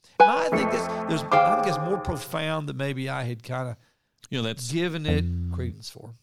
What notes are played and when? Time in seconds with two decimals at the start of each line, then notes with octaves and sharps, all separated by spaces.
0.20 B4 G#5
0.52 F2 A3 C#7
1.32 D#2 G#4 C5 F5 G5 D6
5.08 F2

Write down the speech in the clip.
And I think that's there's I think that's more profound than maybe I had kind of You know, that's given it credence for.